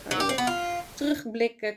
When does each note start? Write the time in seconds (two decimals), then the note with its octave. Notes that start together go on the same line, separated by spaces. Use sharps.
0.11 F#3
0.20 G4
0.29 C4
0.38 B3
0.47 F4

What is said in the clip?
Kan je terugblikken.